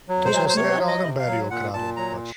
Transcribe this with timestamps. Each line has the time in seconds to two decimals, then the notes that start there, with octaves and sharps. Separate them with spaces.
0.09 F#3
0.25 C5
0.33 F#3
0.49 C5
0.55 C3 C#5
0.80 F#3
0.87 D#5
1.03 C3
1.19 F5
1.27 F#3
1.50 A#2 F#5
1.74 A#2 A5
1.96 F#3 A#5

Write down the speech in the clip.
to ja, so vse Rodenbergi ukradli. Pač.